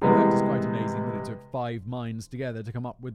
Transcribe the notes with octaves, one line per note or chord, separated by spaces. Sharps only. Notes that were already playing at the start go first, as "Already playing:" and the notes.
C3 E3 G3 G#3 A#3 B3